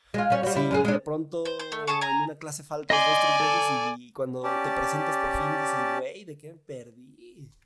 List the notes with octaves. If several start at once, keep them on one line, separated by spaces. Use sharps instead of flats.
G#3 F4
G3 C#4
G3 F#4
G3 E4
F#2 G#3 G#4
G#3 D4
C5
C5
A3
G#4 A4 A5 C#6
G#5 A#5
D5 D#5 G#5 C6
A4
C#4 G4 D5 A5